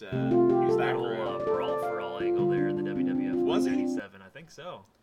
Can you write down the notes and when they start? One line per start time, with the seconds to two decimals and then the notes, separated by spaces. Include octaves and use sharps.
0.12 C3 A3 G4
0.31 F4
0.50 G4
0.69 A4
1.26 D5
1.40 D5
1.47 A4
1.54 C5
1.68 D5
1.83 F5
2.20 F4
2.39 D3 G3 F4
2.57 D4
2.77 D4
2.96 C4
3.15 D4
3.33 F4
3.52 C4
3.71 D4